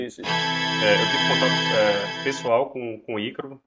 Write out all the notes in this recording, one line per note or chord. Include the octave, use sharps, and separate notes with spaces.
C3 E3 A4 B5 G6 G#6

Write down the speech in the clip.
Isso, isso. É, eu tive contato é, pessoal com, com o Ícaro.